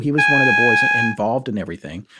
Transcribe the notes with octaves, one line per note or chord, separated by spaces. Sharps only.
G#5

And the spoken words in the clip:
He was one of the boys involved in everything.